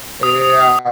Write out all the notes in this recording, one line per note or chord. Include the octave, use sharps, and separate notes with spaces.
D#6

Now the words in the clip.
é,